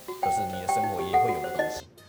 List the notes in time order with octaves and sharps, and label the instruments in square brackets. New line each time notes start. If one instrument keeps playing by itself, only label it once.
[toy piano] F#4
C5 G5
C5
C5
G4 G5
D#4
G4
A4 F#5
F#4
C5
D#4 D#5